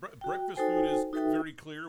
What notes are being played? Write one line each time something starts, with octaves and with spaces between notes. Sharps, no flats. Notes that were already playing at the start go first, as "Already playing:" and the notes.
F#4 G5
D#4 F#4 A4 C5 G5 G#5
D#4 F#4 A4 B4 E5 G5